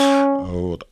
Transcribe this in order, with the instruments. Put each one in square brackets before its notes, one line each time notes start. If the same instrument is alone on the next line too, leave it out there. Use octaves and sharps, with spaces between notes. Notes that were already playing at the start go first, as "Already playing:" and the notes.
Already playing: [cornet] C#4